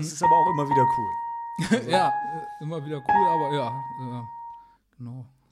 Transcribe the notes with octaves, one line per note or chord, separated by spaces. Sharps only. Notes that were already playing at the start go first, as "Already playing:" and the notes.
A#5
B5
A#5
G#5
G#5
A#5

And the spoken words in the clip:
ist es aber auch immer wieder cool. Also, ja, äh, immer wieder cool, aber ja, äh, genau.